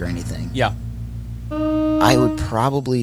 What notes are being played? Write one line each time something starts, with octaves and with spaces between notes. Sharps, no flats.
A#1 F2 A2
D#4